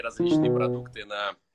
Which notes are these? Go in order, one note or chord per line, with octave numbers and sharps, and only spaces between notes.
F3
D#3
B2